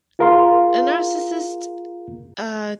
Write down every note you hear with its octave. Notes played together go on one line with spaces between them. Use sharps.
F4 G#4 A#4 F5 A#5 C6